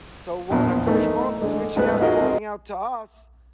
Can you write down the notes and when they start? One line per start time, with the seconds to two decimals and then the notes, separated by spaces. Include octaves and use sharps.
0.50 A#1 E2 A#2 F3
0.86 E3 A3 A#3 D#4
1.42 D3 G#3
1.76 A1 E2 G#3 B3 B4 F#6
2.01 D#4 F4 F#4 G#4 A#4 D#5
2.21 C4